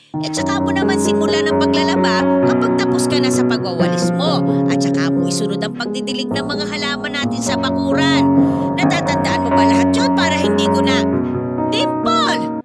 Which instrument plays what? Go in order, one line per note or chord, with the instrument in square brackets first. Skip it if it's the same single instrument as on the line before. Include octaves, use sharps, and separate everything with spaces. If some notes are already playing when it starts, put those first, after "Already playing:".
[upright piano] D#3
F#2
F#2
G#3
G#3
G#3
F#2
F#2
F#3
C#4
B2
F#3
B2
B2
B2
B2
F3
F3
C#3
C#3
C#3
C#3
F3
G#3
B3
G#3
B3
A#1
G#3
B3
B3
A#2
F#2
F#2
C#3
F#2
G#1
F#2
G#1
F#2
F#2
F#2
F#2
F#2
F#2
G#3
F#2
F#2
B2
B2
D#4
D#4
A#3
D#4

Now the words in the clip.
E tsaka mo naman simulan ang paglalaba kapag tapos ka na sa pagwawalis mo. At tsaka mo isunod ang pagdidilig ng mga halaman natin sa bakuran. Natatandaan mo ba lahat yun para hindi ko na... Dimple!